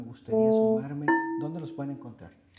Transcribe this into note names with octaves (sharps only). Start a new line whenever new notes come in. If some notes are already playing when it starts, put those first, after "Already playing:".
A3
E4